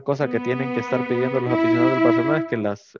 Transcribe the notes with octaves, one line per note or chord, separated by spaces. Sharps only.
B3
E4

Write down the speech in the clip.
cosa que tienen que estar pidiendo los aficionados del Barcelona es que las